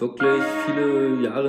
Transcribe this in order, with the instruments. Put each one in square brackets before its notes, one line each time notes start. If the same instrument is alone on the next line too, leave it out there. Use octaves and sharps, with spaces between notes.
[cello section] D#4 [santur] C#5 F5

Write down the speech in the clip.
wirklich viele Jahre